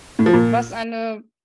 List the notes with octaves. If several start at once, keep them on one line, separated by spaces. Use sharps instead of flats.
A2
F3
A#2